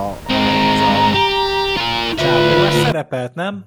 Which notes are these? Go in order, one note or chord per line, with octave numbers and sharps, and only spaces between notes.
G#3 C4 A#5
G4
F4 A#4
D2 F4 B4 E5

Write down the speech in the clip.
a, az a csávó, Ő már szerepelt, nem?